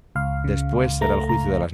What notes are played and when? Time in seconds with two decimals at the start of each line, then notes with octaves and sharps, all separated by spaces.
0.15 C#2 F5
0.44 C#3
0.73 C#2
1.01 A3 A#5
1.29 C#2 A#5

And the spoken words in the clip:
después será el juicio de las